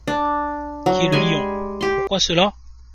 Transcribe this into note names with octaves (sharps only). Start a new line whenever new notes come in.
D4
F#3
G3 G#3 G#5
G4 C6